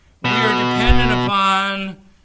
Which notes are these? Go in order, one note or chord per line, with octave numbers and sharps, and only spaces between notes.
B2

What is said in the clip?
we are dependent upon